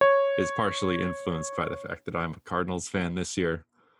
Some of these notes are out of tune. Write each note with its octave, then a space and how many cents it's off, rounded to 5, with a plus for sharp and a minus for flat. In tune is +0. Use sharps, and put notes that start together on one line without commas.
C#5 -5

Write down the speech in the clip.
is partially influenced by the fact that I'm a Cardinals fan this year,